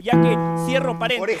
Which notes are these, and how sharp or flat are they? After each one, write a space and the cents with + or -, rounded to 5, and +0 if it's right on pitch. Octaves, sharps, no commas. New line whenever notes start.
E3 +15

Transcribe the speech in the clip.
ya que cierro paréntesis.